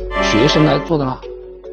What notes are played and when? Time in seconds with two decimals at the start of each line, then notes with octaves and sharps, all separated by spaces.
0.12 G3 C#4 D5 E5 A5 C6